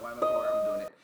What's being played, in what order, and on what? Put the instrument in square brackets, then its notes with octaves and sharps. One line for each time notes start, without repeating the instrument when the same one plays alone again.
[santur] D#5